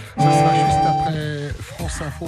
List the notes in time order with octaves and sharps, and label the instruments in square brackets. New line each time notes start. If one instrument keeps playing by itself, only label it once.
[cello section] D3 E3 [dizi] G5